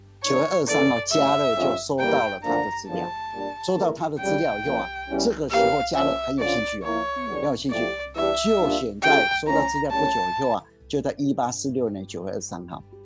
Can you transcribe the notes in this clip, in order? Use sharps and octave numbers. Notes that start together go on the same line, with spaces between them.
E3 A#3 D4 C#5
E3 A#3 D4 A4 D5
A2 G3 C#4 G4 E5
F2 D3 G3 C#4 F4
E2 E3 G3 A#3 G5
D3 F3 A#3 D4 A#5
E2 D3 F3 A5
A#2 G3 D4
E2 E3 A3 E4 A#4
F2 C#3 G3 G5
F3 A#3 C#4
E2 C#3 E3 G3 C#4
E3 A#3 C#4 G4 A#4 F5
A#2 F3 C#4 E5
D3 F3 C#4 F4 D5
F3 A#3 E4 A#4 C#5
E2 D3 G3 D4
F3 A3 E4 G4 D5
E2 E3 G3 D4 G4 E5
A#2 G3 D4 F4
C#3 G3 C#4 F4 A4 G5
A2 F3 C#4 A#5
A2 G3 C#4 G4 A#4 A5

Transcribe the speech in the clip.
九月二十三号，加勒就收到了他的资料。收到他的资料以后啊，这个时候加勒很有兴趣哦，嗯，很有兴趣，就选在收到资料不久以后啊，就在一八四六年九月二十三号，